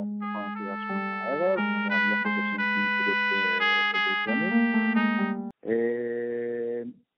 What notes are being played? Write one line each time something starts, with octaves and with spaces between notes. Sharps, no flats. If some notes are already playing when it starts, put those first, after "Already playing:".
Already playing: G#3
G#4
A4
G3
G#3 A#4
B4
G#3 C5
B4
G#4
G#4
A3 G4
A#3
A3
G#3 D#4
G3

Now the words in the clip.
הניצחון על קריית שמונה הערב, אבל אני לא חושב שהם יוצאים נקודות בזנית. 0.5